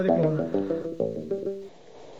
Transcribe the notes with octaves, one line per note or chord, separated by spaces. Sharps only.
E2
D#3
E2
G2
E3
E3
A1
D#2
G3
G3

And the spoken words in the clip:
ذكرهما.